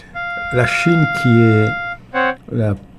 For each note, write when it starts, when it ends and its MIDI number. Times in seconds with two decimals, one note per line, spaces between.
0.15 1.92 77
2.14 2.30 60
2.14 2.30 72
2.14 2.30 73
2.14 2.30 78